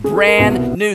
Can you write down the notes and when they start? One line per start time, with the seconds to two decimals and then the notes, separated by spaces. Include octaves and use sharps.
0.04 G#4
0.16 A4
0.26 A#4
0.38 C2 B2 B4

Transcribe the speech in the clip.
brand new.